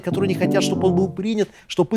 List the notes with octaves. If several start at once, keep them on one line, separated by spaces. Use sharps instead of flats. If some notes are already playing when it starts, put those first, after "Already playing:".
A1 G#2 D#3
D3 G3 B3 D4 F#4
F#2 C#3 F3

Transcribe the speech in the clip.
которые не хотят, чтобы он был принят, чтобы